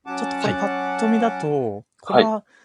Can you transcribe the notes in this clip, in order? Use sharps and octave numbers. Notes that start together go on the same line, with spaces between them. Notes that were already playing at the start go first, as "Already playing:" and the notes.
F#3 C#4 F#5 A5 D6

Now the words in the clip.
ちょっとこはいれパッと見だと、これは